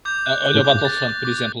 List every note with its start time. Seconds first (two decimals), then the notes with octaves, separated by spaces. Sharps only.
0.05 D6 G6
0.26 F#6
0.45 F#6
0.65 D6
0.85 F#6 A6
1.05 D6
1.25 D6